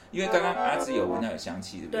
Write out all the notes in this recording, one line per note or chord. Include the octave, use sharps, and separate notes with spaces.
A3 A4 C#5 G5
G4 B4 D5
B3 A4 C#5 E5 F#5 G5
C4 C#4 F4 A4 D5
D#3 C5
A#3 C#4 E4 F4